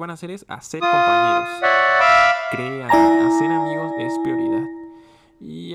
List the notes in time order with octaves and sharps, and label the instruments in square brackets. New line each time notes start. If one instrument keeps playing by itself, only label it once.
[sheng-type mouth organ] F4 D#6
C#5 D5 E5 F#5
E5 F5 B5 D6 E6
[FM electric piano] E4 D5 G#5 A#5 A#6